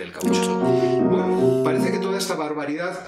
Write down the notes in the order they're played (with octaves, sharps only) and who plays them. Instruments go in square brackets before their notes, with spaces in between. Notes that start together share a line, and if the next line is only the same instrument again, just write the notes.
[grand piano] F#3 A#3
C3 F#4
F#4
F#3 A#3 D#4
F#4
C3 G4
F#3 A#3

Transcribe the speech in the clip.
el caucho. Caucho. Bueno, parece que toda esta barbaridad